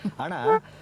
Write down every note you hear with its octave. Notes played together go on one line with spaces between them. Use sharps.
A4